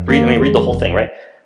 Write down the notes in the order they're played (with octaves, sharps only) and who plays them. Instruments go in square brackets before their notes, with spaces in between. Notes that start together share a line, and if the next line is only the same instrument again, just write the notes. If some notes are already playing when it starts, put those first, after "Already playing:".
Already playing: [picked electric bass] F2
[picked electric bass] D#3 [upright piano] A#3
[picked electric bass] F2 [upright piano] G#3
[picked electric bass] F1